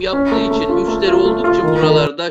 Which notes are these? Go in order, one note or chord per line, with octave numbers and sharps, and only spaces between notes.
C#4
A3
A3
F4
A3
F4
A3
F4
D#3
D#3